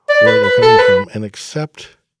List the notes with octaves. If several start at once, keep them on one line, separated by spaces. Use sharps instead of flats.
D5
B4
B4
A4
B4